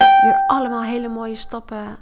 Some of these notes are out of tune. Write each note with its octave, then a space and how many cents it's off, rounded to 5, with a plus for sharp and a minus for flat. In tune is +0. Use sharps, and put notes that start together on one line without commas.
G5 -5